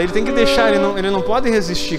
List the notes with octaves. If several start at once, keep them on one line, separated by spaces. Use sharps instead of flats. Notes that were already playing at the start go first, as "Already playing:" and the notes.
C#4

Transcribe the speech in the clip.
Ele tem que deixar, ele não, ele não pode resistir.